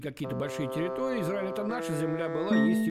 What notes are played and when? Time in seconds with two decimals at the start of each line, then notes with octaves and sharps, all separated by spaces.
0.24 C3
1.69 E3
2.50 C3 A3 A#6
2.71 G2